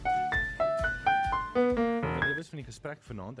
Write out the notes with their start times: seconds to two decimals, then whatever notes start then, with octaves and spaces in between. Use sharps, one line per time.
0.05 F#5
0.32 A6
0.60 E5
0.84 F#6
1.06 G5
1.32 C6
1.55 B3
1.77 A#3
2.03 E1
2.22 G#6